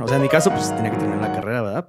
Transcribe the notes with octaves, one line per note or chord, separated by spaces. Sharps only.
B4
C#5
D#5
F5
G#2 D#3 F#3 F#5
F5
G#2 D#3 F#3
F#5